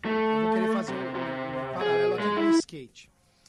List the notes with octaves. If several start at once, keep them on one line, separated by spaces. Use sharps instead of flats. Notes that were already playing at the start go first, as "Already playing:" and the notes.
A3
C3
C3
G#4
G#3
E4